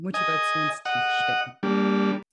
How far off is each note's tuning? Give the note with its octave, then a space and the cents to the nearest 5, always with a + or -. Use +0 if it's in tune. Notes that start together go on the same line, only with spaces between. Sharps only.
D#5 +0 G#5 +0
D#5 -15 F#5 +0
G3 +15 A#3 +0 D4 -25